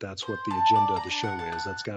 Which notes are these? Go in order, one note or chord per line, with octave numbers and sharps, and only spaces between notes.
C5
A5
D5
A#5
D4
F#5
A5
F#6